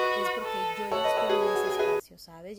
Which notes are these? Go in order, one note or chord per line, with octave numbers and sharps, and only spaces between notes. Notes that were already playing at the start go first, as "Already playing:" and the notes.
Already playing: F#4 B4 D#5
A4
A4 C#5 F#5
B4 D#5
A4 C#5
G#4 B4
G#4 G#5
F#4
G#4
G#4 B4